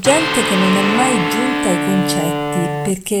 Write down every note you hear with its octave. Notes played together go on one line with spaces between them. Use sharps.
D3 C5